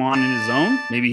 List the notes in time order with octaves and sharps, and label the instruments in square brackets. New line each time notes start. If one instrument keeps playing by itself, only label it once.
[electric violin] D5 A5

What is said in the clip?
on in his own. Maybe